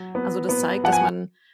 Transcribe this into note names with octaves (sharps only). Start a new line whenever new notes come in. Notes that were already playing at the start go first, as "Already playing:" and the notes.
Already playing: F#3
B3
B3
F3 F#5
G#5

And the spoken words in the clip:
Also das zeigt, dass man